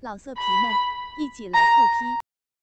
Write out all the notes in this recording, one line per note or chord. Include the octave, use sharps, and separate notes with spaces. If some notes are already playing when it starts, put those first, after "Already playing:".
B5
A#5